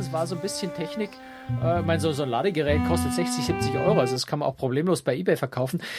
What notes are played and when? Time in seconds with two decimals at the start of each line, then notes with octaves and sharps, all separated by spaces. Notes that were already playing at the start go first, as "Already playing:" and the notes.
Already playing: C3 C4
0.30 D4
1.09 C4
1.49 B2
1.62 B2
1.75 G2
2.68 F2 B3
2.77 G2
2.87 F2
3.48 G2 G4
3.61 A2
3.75 C3
3.87 E3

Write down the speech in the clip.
Es war so ein bisschen Technik, äh, mein, so, so ein Ladegerät kostet 60, 70 Euro. Also das kann man auch problemlos bei eBay verkaufen.